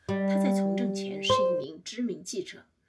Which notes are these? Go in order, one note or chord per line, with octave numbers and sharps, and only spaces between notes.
G3
C5